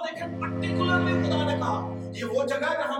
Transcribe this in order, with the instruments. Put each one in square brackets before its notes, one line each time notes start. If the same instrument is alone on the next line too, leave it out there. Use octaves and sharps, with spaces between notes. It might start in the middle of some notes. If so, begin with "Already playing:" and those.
[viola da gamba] F2 G#2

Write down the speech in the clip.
دیکھیں پرٹیکولرلی خدا نے کہا، یہ وہ جگہ ہے جہاں